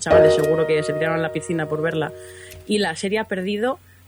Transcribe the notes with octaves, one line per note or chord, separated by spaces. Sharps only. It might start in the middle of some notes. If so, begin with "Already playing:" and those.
F#4 A#4 D#5